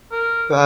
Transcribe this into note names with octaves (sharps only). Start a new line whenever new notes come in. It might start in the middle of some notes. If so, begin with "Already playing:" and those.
A#4